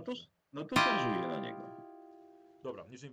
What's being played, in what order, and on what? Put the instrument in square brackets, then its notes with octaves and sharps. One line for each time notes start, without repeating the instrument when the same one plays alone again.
[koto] E4 F4 G4 D#5